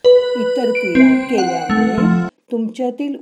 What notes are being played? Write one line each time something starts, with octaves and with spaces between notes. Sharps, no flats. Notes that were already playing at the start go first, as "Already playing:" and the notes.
B4
D7
C4
F#5
A3
F3